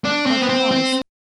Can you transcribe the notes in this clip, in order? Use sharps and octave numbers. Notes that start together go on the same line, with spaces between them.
D4
C4
B3
C4
C4